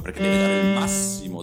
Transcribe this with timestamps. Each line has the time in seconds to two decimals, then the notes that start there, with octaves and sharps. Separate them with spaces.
0.18 G3